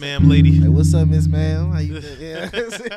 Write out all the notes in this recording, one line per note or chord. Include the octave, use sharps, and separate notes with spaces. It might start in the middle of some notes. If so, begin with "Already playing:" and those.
F2 D3 D#3 C#4